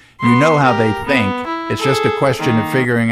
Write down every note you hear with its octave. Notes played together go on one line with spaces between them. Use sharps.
B3 C6
G4 A#4
B3
E4
G#4 A4
D#3 A#3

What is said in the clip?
you know how they think. It's just a question of figuring